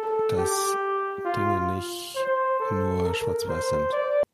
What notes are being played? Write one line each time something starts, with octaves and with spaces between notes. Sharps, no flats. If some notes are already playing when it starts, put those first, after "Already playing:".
Already playing: A4
G4
F4
C5
A4
A#4
C5
D5